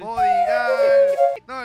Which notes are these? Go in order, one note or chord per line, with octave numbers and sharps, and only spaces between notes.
F#5
F5
D#5
C5
C#5
C#5
F5